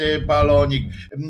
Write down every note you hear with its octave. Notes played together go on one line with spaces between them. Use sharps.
F#2
G2
G2
E2
F#2